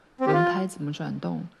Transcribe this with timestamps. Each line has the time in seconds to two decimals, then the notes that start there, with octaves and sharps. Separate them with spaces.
0.21 C4
0.27 G4
0.33 F4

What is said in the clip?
轮胎怎么转动，